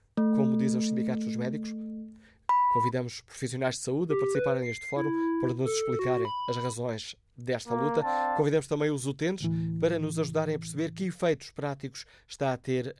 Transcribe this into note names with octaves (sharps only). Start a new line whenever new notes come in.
A3
B5
G4
B4
C7
E4
A4
F#4
B5
A#3
C4 D4 F5 A5
D2 A2 E3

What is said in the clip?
como dizem os sindicatos dos médicos? Convidamos profissionais de saúde a participarem neste fórum para nos explicarem as razões desta luta. Convidamos também os utentes para nos ajudarem a perceber que efeitos práticos está a ter